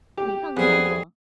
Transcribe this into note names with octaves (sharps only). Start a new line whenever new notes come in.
G4
F2 G3 B3 G#4